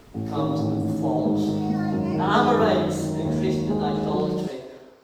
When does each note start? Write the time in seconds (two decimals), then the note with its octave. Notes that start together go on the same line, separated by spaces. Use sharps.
0.14 A1
0.36 D#3
0.58 A1
0.81 A1
1.02 D#3
1.25 G#2
1.48 D#3
1.69 G#1
1.92 F#2
2.14 D#3
2.35 G#3
2.59 F#2
2.80 D#3
3.02 D#3
3.24 D#2
3.46 D#3
3.69 G#3
3.92 D#3
4.14 F#3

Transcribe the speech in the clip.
comes and follows. The Amorites increased in idolatry,